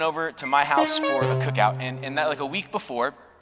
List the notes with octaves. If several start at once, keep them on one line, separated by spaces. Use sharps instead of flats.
C7
D#4
C#5
C3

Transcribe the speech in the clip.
over to my house for a cookout. And, and that, like a week before,